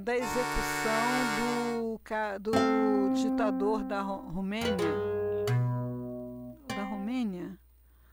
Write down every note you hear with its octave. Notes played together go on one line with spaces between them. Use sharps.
D3 F#4 A#4
C4 F5
F2 B4
G2 G#3
B2
C4